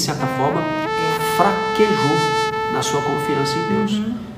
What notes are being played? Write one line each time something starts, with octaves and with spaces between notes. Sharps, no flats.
C4
D#4
A4
A4
A4
A4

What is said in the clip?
certa forma, é. fraquejou na sua confiança em Deus. Uhum.